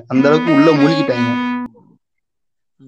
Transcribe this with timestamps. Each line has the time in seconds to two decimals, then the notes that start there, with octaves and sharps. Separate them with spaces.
0.15 B3
0.47 D#4
0.79 C#4
1.12 B3